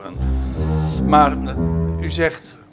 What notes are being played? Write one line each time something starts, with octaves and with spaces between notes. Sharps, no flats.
C2
D#2
C2
E2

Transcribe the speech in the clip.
En, maar uh, u zegt